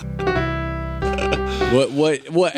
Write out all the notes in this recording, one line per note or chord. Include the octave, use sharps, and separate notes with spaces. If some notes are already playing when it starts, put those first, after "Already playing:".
Already playing: C2 C3 E3 G3
G4
F#4
C2 C3 E3 G3 E4
C2 C3 E3 G3 G4
G4
G4
F#4